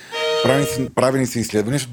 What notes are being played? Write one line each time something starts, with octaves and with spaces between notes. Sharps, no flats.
A#4 D#5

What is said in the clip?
Правени са, правени са изследвания.